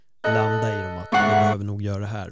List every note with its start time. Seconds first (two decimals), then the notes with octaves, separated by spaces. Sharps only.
0.24 A4 D#5 F#6
1.12 G#2 A3 F#5 C#6 C7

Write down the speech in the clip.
landa i dem att jag behöver nog göra det här.